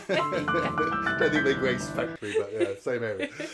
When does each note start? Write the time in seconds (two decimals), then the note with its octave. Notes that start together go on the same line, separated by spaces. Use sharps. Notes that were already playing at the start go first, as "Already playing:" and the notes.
0.19 D3 C6 E6
0.33 F#1
0.48 E2 D6 F#6
0.63 F#1
0.78 E3 D6 F#6
0.92 C2 E6 G6
1.06 C3 F#6 A6
1.21 C2 F#6 A6
1.36 E3 G6 B6
1.50 G1
1.64 G2
1.80 G1
1.95 E3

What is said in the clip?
don't think they graced factory, but yeah, same area.